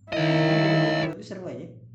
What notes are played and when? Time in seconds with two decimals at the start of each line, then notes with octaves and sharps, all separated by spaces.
0.13 D#3 E4 C#5 D#5